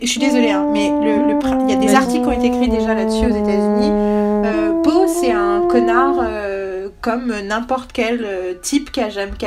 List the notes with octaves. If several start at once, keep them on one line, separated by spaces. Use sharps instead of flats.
D4
C4
B3
A3
G#3
E4
F4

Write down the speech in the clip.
Je suis désolée, hein, mais le, Mm. le il y a des articles qui ont été écrits déjà là-dessus aux États-Unis. Euh, Poe, c'est un connard euh, comme n'importe quel euh, type qui a, jamais- qui